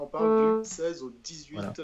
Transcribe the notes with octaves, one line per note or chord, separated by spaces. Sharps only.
A3